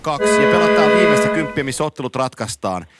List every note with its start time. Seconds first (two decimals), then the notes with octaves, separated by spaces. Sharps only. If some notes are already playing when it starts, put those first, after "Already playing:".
0.19 G#3 A3 G#4 B4